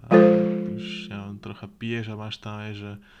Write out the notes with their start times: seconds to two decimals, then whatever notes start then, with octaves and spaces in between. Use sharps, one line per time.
0.11 F3 G#3 F4 A4 C5